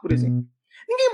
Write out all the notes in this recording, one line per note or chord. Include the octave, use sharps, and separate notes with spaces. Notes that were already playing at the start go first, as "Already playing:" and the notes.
B2